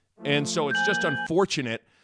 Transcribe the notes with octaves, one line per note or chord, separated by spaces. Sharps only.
F3 A3
F3 A#3 G#5 G6 F#7